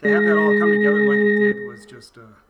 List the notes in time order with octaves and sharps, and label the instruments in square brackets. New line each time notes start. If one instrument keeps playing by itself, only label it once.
[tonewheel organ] G#3 G#4 A#6